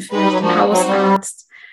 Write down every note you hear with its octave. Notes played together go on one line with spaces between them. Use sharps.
G#3 D#4 G4 B4
G3
F#3
F3 A#3 D4 F#4
F#3 C4 D#4 F#4
G3